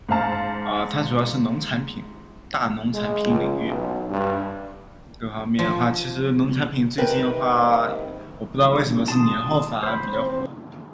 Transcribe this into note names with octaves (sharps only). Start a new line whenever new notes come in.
G#2 C5 F5 A5
G#3
C#2
B1
G2
F3
G#2 C3 D#3 A#4 B4 G5
A5 C6 D#6
C5 B5
C4 C5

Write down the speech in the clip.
啊，它主要是农产品，大农产品领域。各方面的话，其实农产品最近的话，我不知道为什么是年后反而比较火，